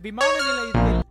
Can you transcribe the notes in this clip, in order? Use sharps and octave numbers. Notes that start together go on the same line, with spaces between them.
C#5
F6
A#1